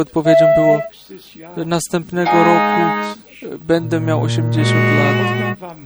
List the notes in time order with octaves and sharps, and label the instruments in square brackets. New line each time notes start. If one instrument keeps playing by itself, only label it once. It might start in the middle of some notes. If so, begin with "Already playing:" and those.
[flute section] E5
[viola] G#3 D#4 [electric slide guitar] F5 G#5
[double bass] A#2
[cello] G#3 F#4